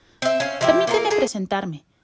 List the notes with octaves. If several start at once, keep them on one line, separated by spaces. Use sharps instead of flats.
C4 E5
C#4 F5
F3 E4 G4
A#3 F4 A#4
G#4 A4